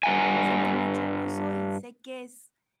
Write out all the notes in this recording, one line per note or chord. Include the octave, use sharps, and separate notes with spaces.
G2 F#5 G#5